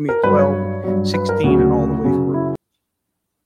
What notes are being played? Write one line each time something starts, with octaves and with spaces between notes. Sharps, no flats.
A#4
G2 F#3 B4
C#5
G2 F#3
B4
A#4
D2 C#3 F#3 F#4
F#4
F#2 C#3 F#3
E4